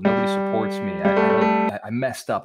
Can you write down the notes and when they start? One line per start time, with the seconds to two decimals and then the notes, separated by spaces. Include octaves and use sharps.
0.05 G3
1.05 G3
1.17 A3
1.30 A3
1.41 A3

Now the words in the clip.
Nobody supports me. I, I don't I, messed up.